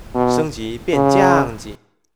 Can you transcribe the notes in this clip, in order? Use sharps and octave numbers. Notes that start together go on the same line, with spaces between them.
B2
C#3